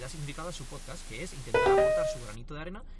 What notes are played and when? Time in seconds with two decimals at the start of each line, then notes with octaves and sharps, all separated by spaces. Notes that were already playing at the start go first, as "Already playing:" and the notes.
1.54 B4
1.66 G4
1.78 D#5